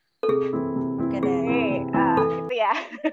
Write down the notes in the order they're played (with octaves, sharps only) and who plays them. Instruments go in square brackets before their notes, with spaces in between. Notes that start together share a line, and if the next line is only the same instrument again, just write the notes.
[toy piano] A4
[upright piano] C3 [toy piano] G#4
[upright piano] E3 C4 E4
C3
E3 C4 E4
[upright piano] C3 [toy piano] G#4
[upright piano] E3 C4 E4
C3
E3 C4 E4
[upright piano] E3 [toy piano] A4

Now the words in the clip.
Oke deh. Oke, eh, itu ya.